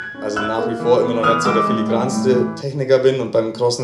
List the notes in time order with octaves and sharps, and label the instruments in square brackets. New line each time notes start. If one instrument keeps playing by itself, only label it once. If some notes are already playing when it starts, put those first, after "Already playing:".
Already playing: [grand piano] F#6 G#6
[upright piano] C#4
[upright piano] E4 [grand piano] E6 F#6
[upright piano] A#3
E3
B3
[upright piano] E3 [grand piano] D#6 F6
[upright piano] G#3 [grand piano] D6 E6
[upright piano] A2
G3
A2
E3